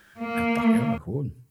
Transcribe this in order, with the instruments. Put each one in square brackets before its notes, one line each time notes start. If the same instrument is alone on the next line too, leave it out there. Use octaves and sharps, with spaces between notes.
[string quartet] A#3